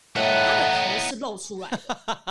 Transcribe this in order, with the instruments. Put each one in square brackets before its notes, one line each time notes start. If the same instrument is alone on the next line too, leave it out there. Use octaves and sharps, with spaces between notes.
[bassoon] A2 [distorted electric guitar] A3 B3 [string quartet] D#5 A#5 [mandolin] F#5